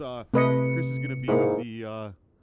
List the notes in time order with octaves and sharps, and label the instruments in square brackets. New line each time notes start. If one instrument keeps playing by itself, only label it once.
[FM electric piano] C3 C#7 [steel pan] A3 B4 D#5
[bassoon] G#2 [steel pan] A#3 E4